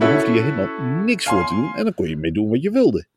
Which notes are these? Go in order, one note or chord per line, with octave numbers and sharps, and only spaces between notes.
C#4 E4 F#4 A4 E5
F5 G#5 C6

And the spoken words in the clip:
Daar hoefde je helemaal niks voor te doen. En dan kon je mee doen wat je wilde.